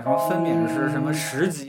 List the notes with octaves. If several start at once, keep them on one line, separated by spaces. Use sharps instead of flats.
C5 D#5 E5 G#5 C6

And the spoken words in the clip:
什么分娩是什么十级？